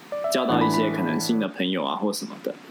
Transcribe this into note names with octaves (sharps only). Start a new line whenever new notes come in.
D5
E5
E5
A2 E3 D4 F#5
B5
B5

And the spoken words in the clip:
交到一些可能新的朋友啊或什么的。